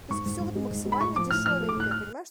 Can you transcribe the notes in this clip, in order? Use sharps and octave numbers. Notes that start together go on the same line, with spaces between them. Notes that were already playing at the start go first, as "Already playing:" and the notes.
G#2 C#6
G#2
G#2
G#3
G#2
G#3
B5
A2 C#6
F3 D6
A2 F6
F3 F6
A3
D6
A2 F#6
F6